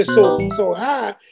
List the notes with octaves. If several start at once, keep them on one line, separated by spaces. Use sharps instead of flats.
B2 C5 F#6
B3 D#4 G4
A1 G3 C#7
E5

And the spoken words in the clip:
is so so high